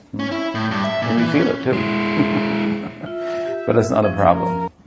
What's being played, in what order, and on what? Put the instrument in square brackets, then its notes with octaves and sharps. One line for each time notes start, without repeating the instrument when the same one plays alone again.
[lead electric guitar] C#4
E4
A2
G2
E5
A#2
E3
C#4
G#3 E4
[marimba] F4 [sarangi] E5
[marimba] G4
F3 C#4
[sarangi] A#4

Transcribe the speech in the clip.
Hmm? And we feel it too. but it's not a problem.